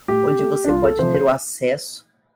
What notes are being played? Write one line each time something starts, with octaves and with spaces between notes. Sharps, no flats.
A2 G4
A3
D4
C2 F4
A4
C3 F3 A3 C5
C5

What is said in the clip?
onde você pode ter o acesso